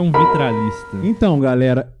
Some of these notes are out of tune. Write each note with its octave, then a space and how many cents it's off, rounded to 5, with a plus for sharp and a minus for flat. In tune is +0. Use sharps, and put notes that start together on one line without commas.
A#4 +0 B5 +0